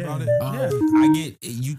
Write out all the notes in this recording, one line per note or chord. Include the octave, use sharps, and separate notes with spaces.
D5
C5
G#4
D#4
D#4